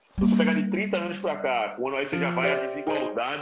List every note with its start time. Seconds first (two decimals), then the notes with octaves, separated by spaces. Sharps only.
0.18 G3 A#3
2.13 F3
2.43 G4 C5 D5 E5 F6
2.87 D#4 G#4 C5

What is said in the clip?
Se você pegar de 30 anos para cá, quando aí você já vai a desigualdade